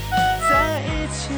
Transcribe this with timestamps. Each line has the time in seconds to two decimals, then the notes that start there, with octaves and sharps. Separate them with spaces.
0.12 F#5
0.41 E5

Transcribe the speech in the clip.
在一起